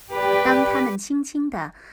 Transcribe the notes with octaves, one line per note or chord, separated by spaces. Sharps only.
G4 B4 D5